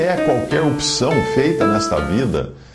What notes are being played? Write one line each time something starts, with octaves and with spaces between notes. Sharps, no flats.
D#4
D3
A4
E4
F3